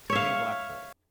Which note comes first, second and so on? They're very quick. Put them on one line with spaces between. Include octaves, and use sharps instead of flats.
C#5 E5 F5